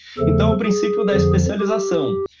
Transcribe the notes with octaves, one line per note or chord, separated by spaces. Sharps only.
E2 C#3 F3 A3 A4
G#4
F2 D3 F3
G4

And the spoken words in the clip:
Então, o princípio da especialização